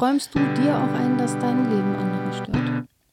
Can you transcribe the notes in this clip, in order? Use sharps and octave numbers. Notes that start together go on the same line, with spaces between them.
B2 D3 G3
B2 D3